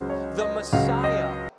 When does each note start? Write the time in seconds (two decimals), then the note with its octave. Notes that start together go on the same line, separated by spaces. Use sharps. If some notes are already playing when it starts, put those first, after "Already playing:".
Already playing: C#2 C#3 F#3 C5
0.10 C#5
0.41 D#5
0.72 C#2 C#3 F#3 F5
1.04 D#5